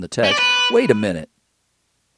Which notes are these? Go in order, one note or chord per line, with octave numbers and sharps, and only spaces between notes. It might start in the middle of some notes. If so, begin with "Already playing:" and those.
C#4
D5
B4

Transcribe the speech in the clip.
the text. Wait a minute.